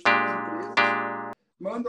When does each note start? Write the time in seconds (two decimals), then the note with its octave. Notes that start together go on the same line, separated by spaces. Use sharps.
0.05 A#2 G#3 D4 G4
0.77 A#2 G#3 D4 G4